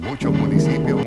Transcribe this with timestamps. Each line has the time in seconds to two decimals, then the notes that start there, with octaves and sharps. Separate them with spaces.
0.21 D#2 C#3 G3
0.52 D#2 C#3 E3 A#3
0.84 B2 G3 C#4 G#4